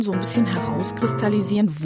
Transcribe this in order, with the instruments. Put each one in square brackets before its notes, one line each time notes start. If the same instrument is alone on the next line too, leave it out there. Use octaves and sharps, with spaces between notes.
[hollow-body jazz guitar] A#2 A#3 [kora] E3
[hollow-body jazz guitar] A#2 A#3
[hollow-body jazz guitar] A2 A3 [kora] A#3
[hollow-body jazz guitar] G#2 G#3
[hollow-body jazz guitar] A2 A3 [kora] C3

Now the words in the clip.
so ein bisschen herauskristallisieren,